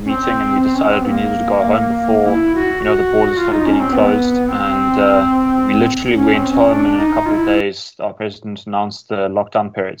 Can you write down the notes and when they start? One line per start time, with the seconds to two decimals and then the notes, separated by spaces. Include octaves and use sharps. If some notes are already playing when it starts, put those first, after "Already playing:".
0.05 C#4
0.09 C4
0.61 C4
0.74 C#4
0.88 C4
1.02 B3
1.07 A#3
2.27 E4
2.55 F#4
2.83 F#4
3.37 F4
3.52 D#4
3.65 C#4
3.80 C4
3.93 B3
4.48 C4
6.15 C#4
6.33 C4
6.51 C#4
6.71 D4
6.97 D#4
7.26 F4
7.31 E4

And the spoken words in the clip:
meeting, and we decided we needed to go home before you know the borders started getting closed, and uh, we literally went home, and in a couple of days, our president announced the lockdown period.